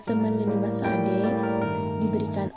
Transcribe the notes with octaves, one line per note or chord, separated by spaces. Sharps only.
A2 G3 A#3 A#4
A2 G3 A#3
A2 G3 A#3 G5
A2 G3 A#3 D5
A#4
G2 D#3 A3 A#4
G2 D#3 A3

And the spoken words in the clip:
teman lini masa ade diberikan